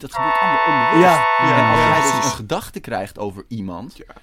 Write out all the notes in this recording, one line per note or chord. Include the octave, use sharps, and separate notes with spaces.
B4 E5 A5 A#5 C#6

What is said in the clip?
Dat gebeurt allemaal onbewust. Ja, ja, en als ja, jij precies. dus een gedachte krijgt over iemand, Ja.